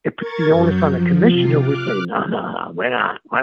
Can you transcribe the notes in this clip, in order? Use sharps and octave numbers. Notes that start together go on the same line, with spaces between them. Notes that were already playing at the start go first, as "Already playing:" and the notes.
A#4 C#6 G#6 A6
F#2 F#3 G6
F3
C3 F4
D6 F6 F#6